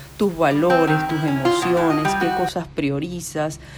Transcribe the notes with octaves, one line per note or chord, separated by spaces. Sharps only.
G3
C4
D#3
E4
C#4
F4
B2
A2
D#5
G3
F#4